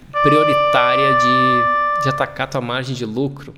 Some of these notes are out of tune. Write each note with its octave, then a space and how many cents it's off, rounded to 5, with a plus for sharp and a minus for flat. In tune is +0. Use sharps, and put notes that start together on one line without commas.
D5 +5